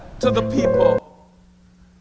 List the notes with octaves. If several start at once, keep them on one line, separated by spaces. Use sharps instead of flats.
A2 C5
F#3 C#5
C5
B4
C5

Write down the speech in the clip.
to the people,